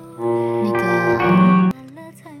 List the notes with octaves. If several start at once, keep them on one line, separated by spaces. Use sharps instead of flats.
A#2
G4
E3 F#3 F#4 G4 C#5